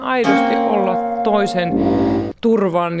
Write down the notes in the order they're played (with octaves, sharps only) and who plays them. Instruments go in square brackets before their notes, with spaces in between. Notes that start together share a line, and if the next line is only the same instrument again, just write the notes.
[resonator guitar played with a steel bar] A#3 C4 C#4 [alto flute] F5
[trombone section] A1 G2